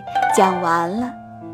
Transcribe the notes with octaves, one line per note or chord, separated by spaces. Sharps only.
G5
F#5
A5
C6
D5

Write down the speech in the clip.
讲完了，